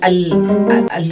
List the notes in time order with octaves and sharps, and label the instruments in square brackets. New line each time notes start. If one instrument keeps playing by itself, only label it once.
[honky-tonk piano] G3
G#3
A#3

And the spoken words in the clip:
al- al-